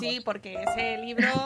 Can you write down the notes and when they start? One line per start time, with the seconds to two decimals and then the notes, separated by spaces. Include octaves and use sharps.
0.55 E5
0.67 F5
0.79 F#5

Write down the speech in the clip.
Sí, sí, porque ese libro